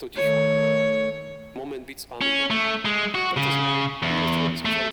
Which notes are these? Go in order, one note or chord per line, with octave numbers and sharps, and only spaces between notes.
D#3 A3 C#5
C#4
A3
G#3
F#4
C#3
E2
A3